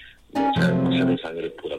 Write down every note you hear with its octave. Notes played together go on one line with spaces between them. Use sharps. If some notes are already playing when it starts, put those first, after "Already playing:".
B3 C#4 D#4 D5 G#5
C3 F3 F#3 A3 B3 C4